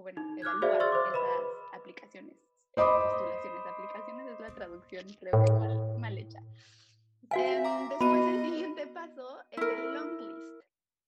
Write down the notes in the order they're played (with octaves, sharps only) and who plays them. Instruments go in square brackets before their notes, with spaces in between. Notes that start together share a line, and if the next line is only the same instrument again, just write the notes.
[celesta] D#4
D6 F6 F#6 G#6
F#4 G#4 C5 D5 E5 F5
C6 C#6 E6 F6 A6
C5 D6
B4 D#5 B5
[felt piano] C5 D#5 B5 D6 D#6
[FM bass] A2
[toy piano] F#4 F5 G#5 [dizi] E5
[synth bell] A#5 D6
[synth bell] B3 F#4 D#7 [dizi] D#5 [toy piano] B5
[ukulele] E4 A#4